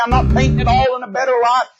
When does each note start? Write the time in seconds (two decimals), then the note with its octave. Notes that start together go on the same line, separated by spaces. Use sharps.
0.11 C2
0.30 D2
0.58 A1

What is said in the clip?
I'm not painting it all in a better light.